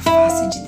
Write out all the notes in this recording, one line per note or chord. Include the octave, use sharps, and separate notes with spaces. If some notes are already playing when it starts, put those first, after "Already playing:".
E4